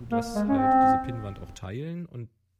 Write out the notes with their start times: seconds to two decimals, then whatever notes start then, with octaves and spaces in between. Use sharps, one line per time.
0.12 A#3
0.35 G#3
0.48 C#4
0.59 C4